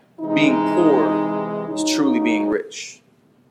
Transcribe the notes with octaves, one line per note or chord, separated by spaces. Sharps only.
C3 E3 G#3 D#4
C#2 C#3 F#3 D#4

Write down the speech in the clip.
being poor is truly being rich.